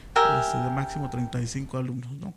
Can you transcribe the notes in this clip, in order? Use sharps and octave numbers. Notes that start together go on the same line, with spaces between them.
G4 A#4 E5 G#5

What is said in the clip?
este, de máximo 35 alumnos, ¿no?